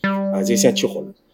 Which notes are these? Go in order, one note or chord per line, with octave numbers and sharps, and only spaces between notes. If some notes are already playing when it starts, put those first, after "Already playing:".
G3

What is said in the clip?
啊，就想去学了。